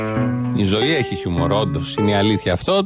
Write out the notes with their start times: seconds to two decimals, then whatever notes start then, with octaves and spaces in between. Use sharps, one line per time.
0.17 B2
0.82 G4
1.38 C#3
1.98 A4